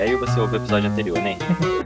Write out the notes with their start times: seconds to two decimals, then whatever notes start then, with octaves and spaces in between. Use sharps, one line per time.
0.07 G4
0.26 B2
0.69 G#2
1.15 F4
1.40 D#3
1.62 F#3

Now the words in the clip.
Aí você ouve o episódio anterior, né?